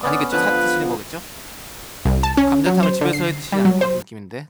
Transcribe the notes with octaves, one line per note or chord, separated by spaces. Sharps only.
B3 C#4 D5
D3 F3 B4
C2
A5
C#4
F#3
C5
D3
C7
G3
F#3
C5